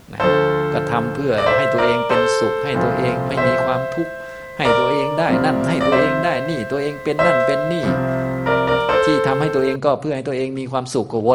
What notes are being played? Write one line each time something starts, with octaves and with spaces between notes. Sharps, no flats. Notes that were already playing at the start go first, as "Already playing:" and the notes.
D2 D3 F3 A4 C5
D5
C5 E5
A#4 D5
A4 C5
C2 A#2 F3
C5 E5
A#4 D5
C2 C3 F3
D5
C5 E5
C5 E5
C2 C3 F3
A#4 D5
A#4 D5
A4 C5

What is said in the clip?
นะก็ทำเพื่อให้ตัวเองเป็นสุข ให้ตัวเองไม่มีความทุกข์ให้ตัวเองได้นั่น ให้ตัวเองได้นี่ตัวเองเป็นนั่นเป็นนี่ที่ทำให้ตัวเองก็เพื่อให้ตัวเองมีความสุขก็